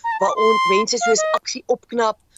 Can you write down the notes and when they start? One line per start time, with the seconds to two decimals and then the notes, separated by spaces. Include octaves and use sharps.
0.04 A#5
0.12 A5
0.20 A#5
0.29 D6
0.36 C6
1.01 F5
1.17 D#5